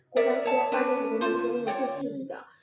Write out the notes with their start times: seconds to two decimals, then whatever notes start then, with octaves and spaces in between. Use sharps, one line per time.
0.16 A#4 C#5 D5 E5
0.45 C#5 A5
0.72 C#4 D4 B4
1.21 F4 C5
1.67 C#5 D5 G5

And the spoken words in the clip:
过山车，八天湖过山车那种最刺激的。